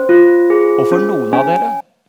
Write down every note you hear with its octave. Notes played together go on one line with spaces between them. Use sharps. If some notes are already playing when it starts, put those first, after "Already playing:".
Already playing: C#4 C5
F4
G#4
C#4
C#4 G#5